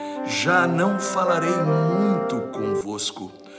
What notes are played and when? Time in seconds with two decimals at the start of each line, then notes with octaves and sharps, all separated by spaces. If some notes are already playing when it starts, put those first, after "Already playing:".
Already playing: D4 D5
0.14 C4
0.35 C4
0.57 C3
0.79 C3 C4 C5
1.01 G3
1.22 C3 C4 C5
1.44 G3 D5
1.56 C5
1.65 C3 A#3 A#4
1.87 C4
2.08 C3
2.30 C4
2.52 D3 G4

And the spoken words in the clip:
Já não falarei muito convosco,